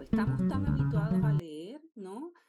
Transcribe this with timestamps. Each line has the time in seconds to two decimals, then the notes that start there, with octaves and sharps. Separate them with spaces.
0.13 A3
0.27 C3
0.39 F#3
0.54 G2
0.67 D2
0.79 C#3
0.94 D#3
1.11 F#3
1.22 D3